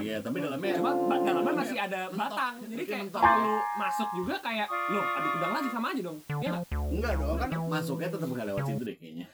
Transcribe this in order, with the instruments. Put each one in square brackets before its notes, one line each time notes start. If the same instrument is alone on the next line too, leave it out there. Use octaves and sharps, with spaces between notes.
[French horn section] D3 C4 C#4 F4
[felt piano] G#5 A#5 C6 D6 G6 A6
[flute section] F4 D5 C#6 D#6
[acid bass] D3
F3
D2
C#2
E3
C#3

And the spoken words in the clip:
Iya, tapi dalamnya Cuma ba- dalamnya Dalamnya masih ada mentok. batang. Jadi kayak kalau ya? lu masuk juga kayak lo adu pedang lagi sama aja dong. Iya enggak? Enggak dong kan dong. masuknya tetap nggak lewat situ deh kayaknya.